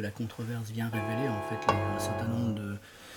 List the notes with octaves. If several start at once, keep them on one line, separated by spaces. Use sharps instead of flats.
D2 A3 E4 G#5 D7
G1 E4 C#5 C7